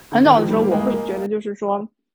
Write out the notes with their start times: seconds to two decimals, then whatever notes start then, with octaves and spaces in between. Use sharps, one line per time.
0.12 D3
0.25 D#3
0.37 F3
0.50 G3
0.62 A#3
0.71 G#3
0.80 A#3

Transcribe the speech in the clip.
很早的时候我会觉得就是说，